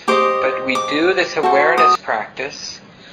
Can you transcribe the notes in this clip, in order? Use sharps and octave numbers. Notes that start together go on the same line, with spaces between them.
G4 C5 D#5 D6
D6
F#4 A4 C5
D#6